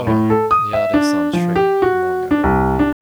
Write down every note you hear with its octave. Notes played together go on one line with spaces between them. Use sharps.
A2
A4
D#6
E5
D4
F3
G4
F#4
D4
C2
D4